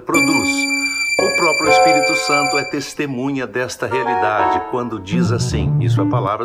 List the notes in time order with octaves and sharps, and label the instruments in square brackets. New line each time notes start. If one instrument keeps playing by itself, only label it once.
[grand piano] C#4 [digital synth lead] D7
[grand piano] C#5
A4 C5 F#5
[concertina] A#4 D5 F6
F#4 A#4 G#5
D#4 E4 F#4 A4 C#5
[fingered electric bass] F3
A2
B2
D2
D3
A#2
D4
B2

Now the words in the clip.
produz. O próprio Espírito Santo é testemunha desta realidade quando diz assim: isso é a palavra